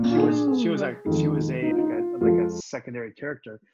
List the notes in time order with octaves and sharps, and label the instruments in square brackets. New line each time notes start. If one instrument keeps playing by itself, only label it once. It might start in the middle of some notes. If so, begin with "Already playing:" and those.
Already playing: [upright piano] A#2 A#3
F4
G#4
G#4
F2 D#3 G#3
D#4
F4
D#4
F4
F2 F3 G#3 F4